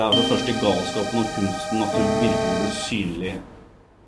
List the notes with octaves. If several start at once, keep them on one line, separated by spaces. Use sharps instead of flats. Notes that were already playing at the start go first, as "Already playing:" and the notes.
C3 A#3 D#5 G5 G7
C#2 B2 A3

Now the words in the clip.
er altså først i galskapen og kunsten at hun virkelig blir synlig